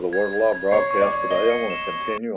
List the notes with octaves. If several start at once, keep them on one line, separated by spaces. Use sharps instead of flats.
G#6
G#6
G#6
C#5 C7
C#6
D5
C#6
D#5 G7
C#7
E7
E7